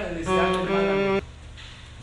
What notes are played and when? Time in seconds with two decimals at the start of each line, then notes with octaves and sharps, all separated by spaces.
0.27 F#3
0.66 G3